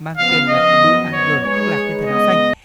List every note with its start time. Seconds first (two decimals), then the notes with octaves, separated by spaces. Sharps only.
0.17 C#3 F3 B3 F5
0.49 D#5
0.81 F#2 F3 B3
1.13 C#5
1.44 G#3 D#4 G#4 B4 C#5
2.07 C#3 G#3 B3 D#5